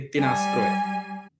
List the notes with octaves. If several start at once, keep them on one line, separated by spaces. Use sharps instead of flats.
G3 G#5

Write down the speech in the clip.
ty nástroje.